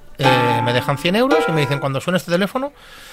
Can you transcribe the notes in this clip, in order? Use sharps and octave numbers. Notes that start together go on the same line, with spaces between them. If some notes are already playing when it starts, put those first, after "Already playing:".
D3 C#4 C5 G#5 A5
E4 A#4 B4 G5